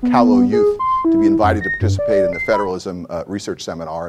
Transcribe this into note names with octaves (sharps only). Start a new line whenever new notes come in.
B3
B3
G#4
C6
E4
F#2
A#6
G2
D5
C7
B5